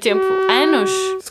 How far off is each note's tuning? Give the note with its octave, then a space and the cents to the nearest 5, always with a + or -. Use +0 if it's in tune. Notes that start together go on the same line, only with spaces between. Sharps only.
F#4 +45